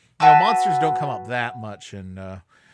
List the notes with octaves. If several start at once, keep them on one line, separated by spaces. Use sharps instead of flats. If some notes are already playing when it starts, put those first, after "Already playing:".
F#4 B4 A5 E6